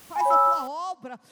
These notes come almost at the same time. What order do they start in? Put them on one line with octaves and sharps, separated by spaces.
G#5 B5 C#5 E6